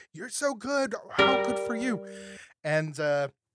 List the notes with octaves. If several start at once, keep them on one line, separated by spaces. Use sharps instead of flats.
G3 A#4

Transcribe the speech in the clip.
You're so good. How good for you? And uh,